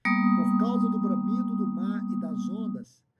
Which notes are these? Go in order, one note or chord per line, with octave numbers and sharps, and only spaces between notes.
G3 A#3 B3 D#6